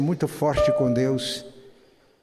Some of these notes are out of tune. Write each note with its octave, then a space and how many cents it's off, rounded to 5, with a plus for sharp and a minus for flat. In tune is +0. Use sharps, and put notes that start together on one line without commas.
D5 +35